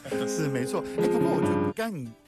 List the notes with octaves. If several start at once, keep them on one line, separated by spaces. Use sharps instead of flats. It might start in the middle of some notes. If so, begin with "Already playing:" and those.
G#3 C4
F3 G#3
C#3 F3
G2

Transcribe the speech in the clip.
是没错，哎，不过我觉得刚你